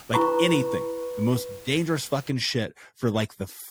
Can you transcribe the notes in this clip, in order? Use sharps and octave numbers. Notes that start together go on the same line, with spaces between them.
E4 B4 A#5 C#6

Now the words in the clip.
Like anything the most dangerous fucking shit for like the